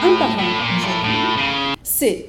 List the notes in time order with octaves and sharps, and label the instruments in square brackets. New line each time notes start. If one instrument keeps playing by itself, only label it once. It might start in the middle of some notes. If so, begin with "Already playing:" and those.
Already playing: [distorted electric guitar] A2
A2
A#2
A2
A2
C#3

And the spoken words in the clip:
un par un aujourd'hui, c'est